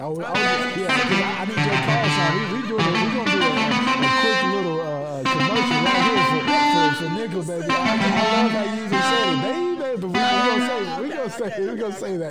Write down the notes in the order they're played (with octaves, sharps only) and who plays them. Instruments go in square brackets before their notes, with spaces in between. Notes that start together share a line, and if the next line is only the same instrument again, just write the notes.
[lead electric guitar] B3
C4
B3
G3
D3
C3
D3
D3
E3
A3
D4
C4
A3
B3
C4
C4
C4
C4
B3
B3
C4
B3
C4
C4
D4
C4
A3
G3
A3
C4
B3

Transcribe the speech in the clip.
I, was- I was, Okay. yeah, because I, I need your call sign. We we doing a, we gonna do a, a, a quick little uh, commercial right here for for, for Nickel, baby. I, Okay, I love how you even said it, baby. But we we gonna say that. We Okay, gonna say okay, we gonna okay, say that.